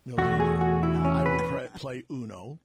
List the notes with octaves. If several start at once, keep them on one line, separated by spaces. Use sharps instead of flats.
E2 B2 A3 F#4
G#4
F#4
E4
C#4
B4